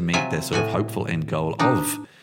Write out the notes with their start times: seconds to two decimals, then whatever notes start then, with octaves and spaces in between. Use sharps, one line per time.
0.13 C3 F#3 F4 E5 G#5
0.53 A2 F#4 G#5
1.59 D4 D#4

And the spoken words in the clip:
meet their sort of hopeful end goal of